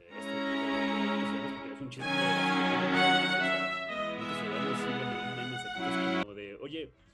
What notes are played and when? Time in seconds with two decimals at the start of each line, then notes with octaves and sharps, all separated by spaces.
0.12 G#3 C#4 E4 A#5
2.00 D#3 F#3 C#4 G#5
2.94 F#5
3.41 E5
3.88 E3 G#3 B3 D#5
4.19 E5
4.51 E5
4.83 F#5
5.77 F#3 C#4 E4